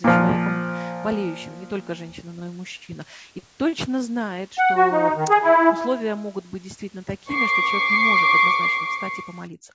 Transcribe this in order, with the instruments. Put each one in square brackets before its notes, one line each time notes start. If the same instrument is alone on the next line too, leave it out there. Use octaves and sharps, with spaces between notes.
[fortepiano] A#2 F3
[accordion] F#5
F#4
D#4
D#3
G#4
E4
[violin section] C#6 D6 C7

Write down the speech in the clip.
за человеком болеющим, не только женщина, но и мужчина, и точно знает, что условия могут быть действительно такими, что человек не может однозначно встать и помолиться.